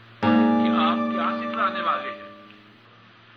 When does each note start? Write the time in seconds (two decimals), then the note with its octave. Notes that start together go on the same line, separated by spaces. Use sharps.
0.23 G#2 A#3 D5 G#5 A#5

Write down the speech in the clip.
کہ آپ کیا سکھلانے والے ہیں؟